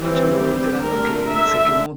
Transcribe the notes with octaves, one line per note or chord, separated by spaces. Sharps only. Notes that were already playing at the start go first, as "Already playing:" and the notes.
Already playing: E3 G3 C4
G3 C4 G4
D3 A3 D4 A#4
D3 A3 D4 E5